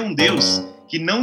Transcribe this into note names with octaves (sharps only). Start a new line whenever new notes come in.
G2
G#2
F#2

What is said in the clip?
um Deus que não